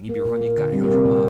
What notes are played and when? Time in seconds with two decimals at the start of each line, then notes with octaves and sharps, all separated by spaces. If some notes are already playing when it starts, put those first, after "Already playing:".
0.09 A#3
0.25 A#2
0.41 A#3
0.57 D3
0.73 G3 C4
0.84 A#3
0.90 C3
0.95 C4
1.05 A#2 A#3